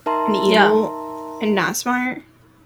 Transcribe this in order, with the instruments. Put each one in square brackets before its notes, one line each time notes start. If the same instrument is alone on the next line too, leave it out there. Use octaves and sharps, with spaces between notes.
[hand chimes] D#4 A#4 E5 A5 A#5 C6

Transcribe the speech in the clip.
and Yeah. evil and not smart.